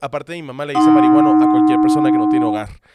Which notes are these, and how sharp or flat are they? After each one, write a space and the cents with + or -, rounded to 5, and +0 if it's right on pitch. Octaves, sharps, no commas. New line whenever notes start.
D#4 +0 F#5 +0 C6 +0